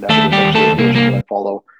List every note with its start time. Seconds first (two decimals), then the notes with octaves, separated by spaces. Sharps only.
0.09 D#2 A3 A4
0.32 G3 G4
0.44 D#2
0.55 A3 A4
0.78 C2 A#3
0.95 A#3